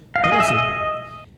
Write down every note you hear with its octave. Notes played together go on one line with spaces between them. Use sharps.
F5
D#5
G#4
E5
D#5